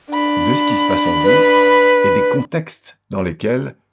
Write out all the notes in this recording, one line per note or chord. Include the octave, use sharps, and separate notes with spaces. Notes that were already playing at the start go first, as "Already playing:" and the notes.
D4 B5
B4